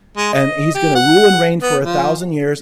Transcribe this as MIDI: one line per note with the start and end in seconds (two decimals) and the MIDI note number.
0.16 0.28 56
0.33 0.74 75
0.74 0.94 67
0.95 1.45 78
1.62 1.75 59
1.83 2.14 53